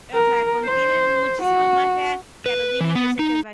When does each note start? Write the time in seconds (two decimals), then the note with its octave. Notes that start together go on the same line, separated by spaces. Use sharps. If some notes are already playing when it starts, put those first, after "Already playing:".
0.14 A#4
0.65 C5
1.42 F#4
2.46 B4
2.81 E3
2.95 B3
3.19 D#4